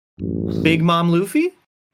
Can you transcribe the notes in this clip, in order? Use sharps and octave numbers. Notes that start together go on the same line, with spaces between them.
A1 F#2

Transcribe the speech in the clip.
big mom luffy